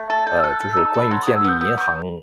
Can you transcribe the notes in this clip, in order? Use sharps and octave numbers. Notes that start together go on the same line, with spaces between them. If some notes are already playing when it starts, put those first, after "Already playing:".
Already playing: A3
A4 A6
A4 G6
E6
A4 F#6
A4
D#4 E6
A5
A4 B5
F#3 C6
F#3 D#6
E6
B3 G6
B3 G6
F#3 G6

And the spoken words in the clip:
呃，就是关于建立银行